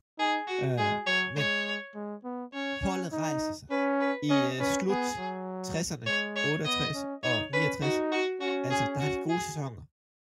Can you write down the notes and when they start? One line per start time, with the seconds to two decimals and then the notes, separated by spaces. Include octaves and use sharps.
0.18 D#4 G#4
0.48 F#4
0.78 G#3 G#4
1.06 F#3 C#5
1.36 G#3 C#5
1.95 G#3
2.24 B3
2.54 C#4 C#5
2.83 C#4
3.12 D#4
3.71 C#4 B4
4.00 B4
4.29 C#4 D#5
4.59 C#4 B4
4.88 B3 G#4
5.18 F#3
6.06 G#3 C#5
6.36 C#5
6.65 B3 D#5
6.94 C#4
7.23 D#4 C#5
7.53 C#4 B4
7.82 D#4 F#4
8.12 F#4
8.41 C#4 F#4
8.70 G#4
9.00 F#4
9.29 G#4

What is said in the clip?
Øh, men holdet rejser sig. I øh, slut 60'erne, 68 og 69, altså der har de gode sæsoner.